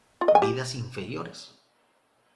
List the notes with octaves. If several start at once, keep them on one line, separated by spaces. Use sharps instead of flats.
F4
D#5
G#5
G4